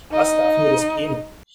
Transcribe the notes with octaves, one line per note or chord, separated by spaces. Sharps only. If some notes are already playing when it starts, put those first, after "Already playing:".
D#4 D#5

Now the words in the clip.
Was darf nur das Plenum?